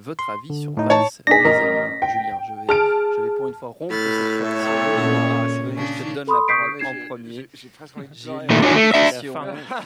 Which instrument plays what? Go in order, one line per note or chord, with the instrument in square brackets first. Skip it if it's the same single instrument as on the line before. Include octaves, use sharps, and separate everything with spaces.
[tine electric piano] C6
D3
A2 D#4
[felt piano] C#5 A5
[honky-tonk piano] D4 D#4 G#4 [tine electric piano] A#6 B6
[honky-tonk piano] A1 A#4 D#5
G5
[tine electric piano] G#4 [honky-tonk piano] A5 F6 D7
[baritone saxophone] A2 [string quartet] B5 F6 A6
[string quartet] A4 E5 [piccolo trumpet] C#5
[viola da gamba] A#2 C#4
[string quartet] C#3 C#4 D4
[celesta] A4 B5 C6 D#6
C#6 D#6 G6 B6 C7 D7
D4 G#6 C7 E7
[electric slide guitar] A#2 D#3 A3
D4 F#4 C#5 G#5
A3
D4 E5